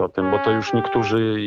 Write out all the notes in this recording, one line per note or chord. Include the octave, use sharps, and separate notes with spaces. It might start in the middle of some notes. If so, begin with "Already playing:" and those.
C#4
G4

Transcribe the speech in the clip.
o tym, bo to już niektórzy